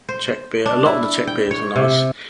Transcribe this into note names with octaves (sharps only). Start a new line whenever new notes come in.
C5
D4
E4
G5
C#5
C3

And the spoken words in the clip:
Czech beer. A lot of the Czech beers are nice,